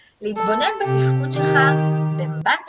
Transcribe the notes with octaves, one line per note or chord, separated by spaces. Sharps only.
A4
C3 G4
D#3 G4